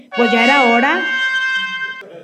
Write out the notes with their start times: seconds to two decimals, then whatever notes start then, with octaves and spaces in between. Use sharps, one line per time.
0.14 C#5 F#5
0.65 G6
0.99 C5